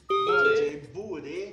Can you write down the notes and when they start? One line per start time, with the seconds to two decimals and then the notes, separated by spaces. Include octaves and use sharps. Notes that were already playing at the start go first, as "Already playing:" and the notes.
0.10 G4 D#6
0.27 G#4 E6
0.33 F6
0.45 A4